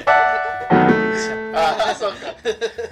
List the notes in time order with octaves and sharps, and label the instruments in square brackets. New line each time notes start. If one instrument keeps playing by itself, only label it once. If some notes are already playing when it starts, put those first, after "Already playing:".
[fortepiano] D5 E5 F#5 A5
F#2 D#3 F#3 A3 B3
A3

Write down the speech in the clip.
電車も。ああ、そうか。